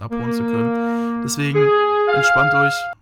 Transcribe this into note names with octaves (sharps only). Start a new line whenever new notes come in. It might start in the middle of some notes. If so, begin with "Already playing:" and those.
A#3
G#4
F5